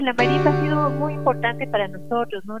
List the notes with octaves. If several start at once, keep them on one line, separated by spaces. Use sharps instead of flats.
D3 F#4 G4